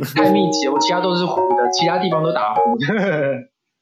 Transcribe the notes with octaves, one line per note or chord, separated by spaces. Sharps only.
D#4 A#4 C#5 G#5
A#5
F#4 C#5 A#5
G#5
F#5
G#5
F#5
D#5
D#5
F#5
A#4 C#5 G#5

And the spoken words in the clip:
太密集了，我其他都是糊的，其他地方都打糊的。